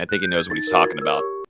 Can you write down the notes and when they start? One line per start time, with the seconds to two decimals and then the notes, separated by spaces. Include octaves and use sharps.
0.09 F#6
0.23 G6
0.36 G#6
0.50 D#4 A6
0.67 F#4 A#4
0.84 F4 G#6
1.01 A#4 C#5 E6
1.19 G4 C#6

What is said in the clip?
I think he knows what he's talking about.